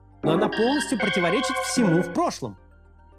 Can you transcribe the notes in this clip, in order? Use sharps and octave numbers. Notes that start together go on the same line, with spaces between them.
G#3 C#4 E4 F#4 G4
A#5 G6 G#6
C5 F#5 C6 C#6
F3 C#4 B4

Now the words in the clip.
но она полностью противоречит всему в прошлом.